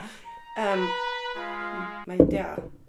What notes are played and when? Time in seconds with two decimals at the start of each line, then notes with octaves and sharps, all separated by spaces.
0.25 A#5
0.70 B4
1.35 G#3 F4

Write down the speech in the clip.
ähm,. ma ei tea,